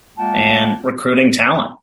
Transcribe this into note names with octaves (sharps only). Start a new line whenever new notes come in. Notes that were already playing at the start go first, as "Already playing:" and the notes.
G#3 A#3 F4 F#5 G5 A5